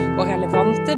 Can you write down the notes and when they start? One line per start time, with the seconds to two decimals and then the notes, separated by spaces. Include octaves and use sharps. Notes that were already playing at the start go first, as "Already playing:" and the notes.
Already playing: F2 C3 E3 A4
0.53 G2 E3 A4